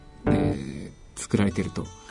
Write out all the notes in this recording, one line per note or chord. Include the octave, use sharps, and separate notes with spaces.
G#1 G2 D3